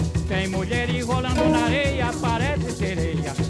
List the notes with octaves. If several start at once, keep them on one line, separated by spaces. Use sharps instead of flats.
D4 D#4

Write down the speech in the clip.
Tem mulher enrolando na areia, parece sereia,